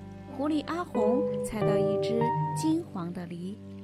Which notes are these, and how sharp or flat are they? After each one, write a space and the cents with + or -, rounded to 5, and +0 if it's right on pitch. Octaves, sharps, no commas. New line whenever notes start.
G#3 +0 B4 +10
D#3 +0 G4 +0 D5 +5
D#3 -35 A#5 +0